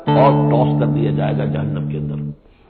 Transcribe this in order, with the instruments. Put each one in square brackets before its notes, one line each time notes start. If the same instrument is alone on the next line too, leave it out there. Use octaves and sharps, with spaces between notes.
[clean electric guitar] D2 D3 A4